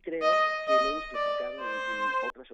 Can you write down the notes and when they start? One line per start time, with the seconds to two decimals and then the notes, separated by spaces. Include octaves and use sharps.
0.22 D#5
0.68 D#5
1.14 D5
1.61 C5